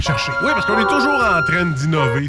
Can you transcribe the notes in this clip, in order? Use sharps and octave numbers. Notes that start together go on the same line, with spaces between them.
C#5 F5 B5
F6
C#5 A#5
F#4 G4 B4
A#4 C#5